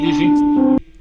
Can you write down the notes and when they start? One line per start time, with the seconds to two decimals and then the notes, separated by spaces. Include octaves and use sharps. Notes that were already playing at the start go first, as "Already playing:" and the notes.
Already playing: D4
0.24 D4
0.56 C4